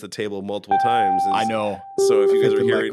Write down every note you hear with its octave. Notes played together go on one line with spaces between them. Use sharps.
G5
G4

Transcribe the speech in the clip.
the table multiple times. Is- I know. So if I you guys are hearing